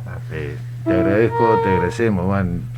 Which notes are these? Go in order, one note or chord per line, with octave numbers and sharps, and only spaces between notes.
E4
A#4